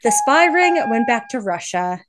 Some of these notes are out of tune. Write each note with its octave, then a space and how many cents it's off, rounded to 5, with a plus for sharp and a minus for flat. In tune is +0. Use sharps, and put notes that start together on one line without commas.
G#5 +10
G#5 -40